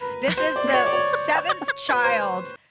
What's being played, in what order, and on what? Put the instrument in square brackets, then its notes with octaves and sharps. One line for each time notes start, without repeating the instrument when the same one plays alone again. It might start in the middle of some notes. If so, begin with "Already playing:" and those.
Already playing: [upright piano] A#4 B4
C5
D5
C#5
D5
C#5
B4
C5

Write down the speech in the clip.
This is the seventh child